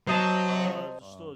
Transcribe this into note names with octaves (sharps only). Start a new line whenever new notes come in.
F#3 C5 D#5 A5